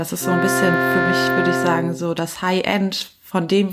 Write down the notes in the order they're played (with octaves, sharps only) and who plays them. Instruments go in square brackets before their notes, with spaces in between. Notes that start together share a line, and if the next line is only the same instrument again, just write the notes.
[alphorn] C3 [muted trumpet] F4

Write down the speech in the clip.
Das ist so ein bisschen für mich, würde ich sagen, so das High-End von dem,